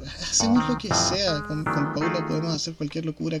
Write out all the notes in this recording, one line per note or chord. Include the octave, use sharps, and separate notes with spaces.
G2 F#5
D#3 C4
F2 A2 E3 F3 G3 C4
G#3
D#3 E3 F#3 A3 B3 D4
D#3 A3 D#4 F4 F#4 G#4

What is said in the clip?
hacemos lo que sea. Con, Paula podemos hacer cualquier locura.